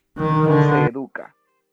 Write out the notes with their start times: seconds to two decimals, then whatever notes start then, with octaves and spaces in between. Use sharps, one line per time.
0.17 D#3
0.49 D3